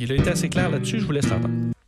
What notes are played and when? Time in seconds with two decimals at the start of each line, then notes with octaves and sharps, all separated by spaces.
0.18 D3 F3 G3 B3
0.55 B2 D3 G3
1.23 A#2 E3